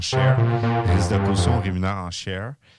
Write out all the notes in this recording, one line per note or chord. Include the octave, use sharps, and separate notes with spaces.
C3
A#2
A#2
F2
G2
F2